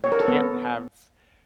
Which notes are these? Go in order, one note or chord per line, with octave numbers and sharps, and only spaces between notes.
C#5
A#4
A4
B3